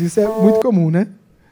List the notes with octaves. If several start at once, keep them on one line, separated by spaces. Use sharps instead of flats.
A3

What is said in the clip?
Isso é muito comum, né?